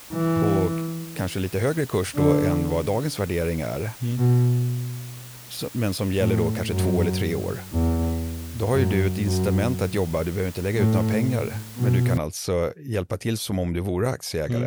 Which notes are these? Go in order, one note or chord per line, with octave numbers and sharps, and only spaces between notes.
E3
D3
B2
A2
F#2
E2
F#2
F#2
A2
B2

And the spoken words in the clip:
på kanske lite högre kurs då än vad dagens värdering är. Mm. Så, men som gäller då kanske två eller tre år. Då har ju du ett incitament att jobba, du behöver inte lägga ut några pengar, men du kan alltså hjälpa till som om du vore aktieägare.